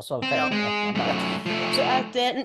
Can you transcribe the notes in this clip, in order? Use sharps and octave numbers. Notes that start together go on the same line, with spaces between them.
C4
G#3
F#2 A3
F3 A3